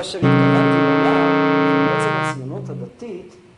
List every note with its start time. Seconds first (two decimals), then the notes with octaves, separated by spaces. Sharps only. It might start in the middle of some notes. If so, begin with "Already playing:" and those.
0.22 C3 D#3 F#3 C#4 A4